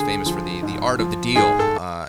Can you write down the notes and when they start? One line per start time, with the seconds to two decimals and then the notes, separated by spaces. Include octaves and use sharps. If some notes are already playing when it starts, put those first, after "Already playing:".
Already playing: D3 G#4
0.26 F3
0.63 G#2
0.99 F3
1.35 G#2 G#4
1.59 A4